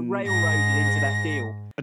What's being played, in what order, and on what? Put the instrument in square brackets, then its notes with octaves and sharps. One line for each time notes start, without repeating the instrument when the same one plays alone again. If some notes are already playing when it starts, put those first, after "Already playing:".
[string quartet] G#2 A#6